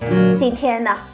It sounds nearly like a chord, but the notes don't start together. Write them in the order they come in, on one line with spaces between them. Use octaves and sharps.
A#2 D3 F#3 A#3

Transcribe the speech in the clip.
今天呢，